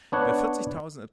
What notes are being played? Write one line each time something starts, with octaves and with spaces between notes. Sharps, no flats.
B3 D4 C#5 F#5